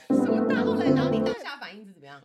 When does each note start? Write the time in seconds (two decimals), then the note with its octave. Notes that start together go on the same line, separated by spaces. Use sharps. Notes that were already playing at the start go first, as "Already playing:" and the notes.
0.10 A2 G3 C4
0.19 B3
0.28 A3
0.38 B3
0.47 G2 F3 A3
0.58 B3
0.66 A3
0.77 B3
0.86 F2 D3 F3 C4
0.99 B3
1.11 A3